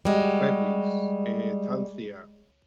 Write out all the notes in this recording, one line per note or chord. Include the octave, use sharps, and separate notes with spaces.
G3 G#3 F#4